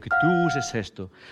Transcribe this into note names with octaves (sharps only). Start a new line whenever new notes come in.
F5 F#5 F6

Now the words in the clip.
que tú uses esto